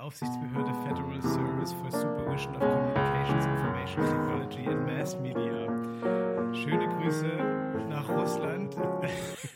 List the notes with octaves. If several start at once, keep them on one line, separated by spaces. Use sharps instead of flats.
B2
G#3 B3
F2
C3 E3 G#3
F3
A#3 D4
C#2
B2 G#3 C#4
C#2
C#3 E3 G#3
F#2
D#3 G#3 B3 D#4
G#2
D#3 G#3 C4
F#3
A#3 C#4 F4
A#2
F#3 A#3
A#2
F3 G#3
D#3
G#3 C4
A2
F3 A#3 D4 G4
C#3
F3 G#3 C#4 F#4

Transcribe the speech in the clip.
Aufsichtsbehörde Federal Service for Supervision of Communications, Information Technology and Mass Media. Schöne Grüße nach Russland.